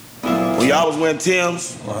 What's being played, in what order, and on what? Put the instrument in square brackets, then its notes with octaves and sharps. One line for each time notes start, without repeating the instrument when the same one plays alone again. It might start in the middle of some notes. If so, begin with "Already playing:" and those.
[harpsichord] D2 A#2 F5 [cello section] F#3 [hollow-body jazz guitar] B3 E4 E5 [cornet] D5